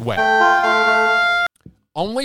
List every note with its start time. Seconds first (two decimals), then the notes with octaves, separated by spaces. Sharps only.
0.17 A3 G5
0.40 F4
0.63 A3 F5
0.86 A3